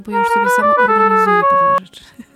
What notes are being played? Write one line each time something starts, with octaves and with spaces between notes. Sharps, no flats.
A#4
A#4
B4
D5
B4
A4
A4
A4
G#4
C#5